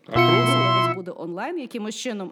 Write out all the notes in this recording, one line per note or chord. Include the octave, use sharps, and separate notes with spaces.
B2 E4 F4 E5 C6 C#7